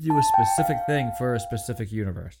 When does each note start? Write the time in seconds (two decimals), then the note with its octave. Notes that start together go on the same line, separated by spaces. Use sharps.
0.10 A5
0.34 G5
0.58 F5